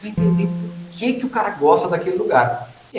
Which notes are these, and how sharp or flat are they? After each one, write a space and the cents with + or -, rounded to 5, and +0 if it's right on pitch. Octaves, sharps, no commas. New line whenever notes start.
F3 -15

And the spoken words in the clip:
vai entender por que, que o cara gosta daquele lugar. E